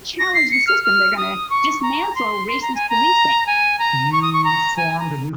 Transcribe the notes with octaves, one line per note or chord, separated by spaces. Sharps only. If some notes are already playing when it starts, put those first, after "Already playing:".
A#6
C7
C#7
F6
F6
D#6
C#6
A#5
C6
C6
A#5
G#5
A#5
G#5
A#5
C#6
D#6
C#6
A#5
G#5
A#5